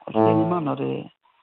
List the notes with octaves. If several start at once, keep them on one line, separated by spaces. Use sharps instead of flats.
A2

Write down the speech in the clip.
Altså, det er nemmere, når, det,